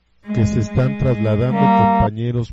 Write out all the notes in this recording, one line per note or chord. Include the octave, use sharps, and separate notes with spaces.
G#3
G#3
G3 A#3